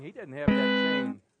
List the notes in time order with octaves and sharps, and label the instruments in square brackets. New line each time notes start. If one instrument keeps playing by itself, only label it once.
[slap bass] G#3 C4 [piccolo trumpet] B4